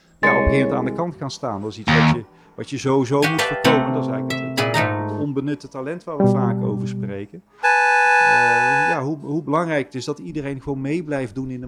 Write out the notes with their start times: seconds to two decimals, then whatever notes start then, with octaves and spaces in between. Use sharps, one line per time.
0.23 C2 G#3 C#5 A6 C#7
1.88 D#2
3.22 F#4 G4 F5 G#5
3.38 B4 D5 E5 F5 G5 A5
3.64 C3 A3 A#3 C4 F5 F#5
4.30 E5
4.57 A#2 E4 G#4 B5
4.74 G#2 A3 D#4 A#5
6.20 B2 G3
7.64 B4 G#5 A5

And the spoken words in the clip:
ja, op een gegeven moment aan de kant gaan staan. Dat is iets wat je, wat je sowieso moet voorkomen. Dat is eigenlijk het, het, het onbenutte talent waar we vaak over spreken. Eh, ja, hoe, hoe belangrijk het is dat iedereen gewoon mee blijft doen in de